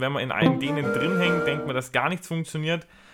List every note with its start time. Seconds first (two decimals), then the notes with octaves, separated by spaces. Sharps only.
0.42 E3 C4
0.64 D4
0.82 G#3 B3 D4 A#4
1.24 E2 D#4 D5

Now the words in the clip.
wenn man in einen denen drin hängt, denkt man, dass gar nichts funktioniert